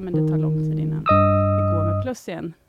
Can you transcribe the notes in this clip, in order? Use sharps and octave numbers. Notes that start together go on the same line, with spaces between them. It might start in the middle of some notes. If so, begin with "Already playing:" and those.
D#3
G2 D#5 D#6 E6